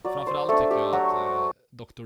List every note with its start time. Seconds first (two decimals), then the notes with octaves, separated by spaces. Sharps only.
0.05 F#3 D5
0.27 C5
0.49 A3 D4 A4
0.71 G4
0.93 F#3 F#4